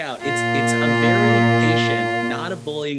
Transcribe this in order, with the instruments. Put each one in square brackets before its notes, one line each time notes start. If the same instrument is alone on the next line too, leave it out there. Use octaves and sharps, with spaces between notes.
[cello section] A#2 [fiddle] F4